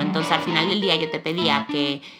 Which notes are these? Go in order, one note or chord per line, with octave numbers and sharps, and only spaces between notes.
F#3 G#3
D4 A#4 B4 C#5 D5
A3 F4 G#4 A4 C5 A#5
A#4
A3 E4
D4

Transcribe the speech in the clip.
Entonces al final del día yo te pedía que